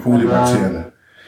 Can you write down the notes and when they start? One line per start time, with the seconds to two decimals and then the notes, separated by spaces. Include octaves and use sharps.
0.09 C#3
0.16 G#2
0.22 B2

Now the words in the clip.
kolibakterierne,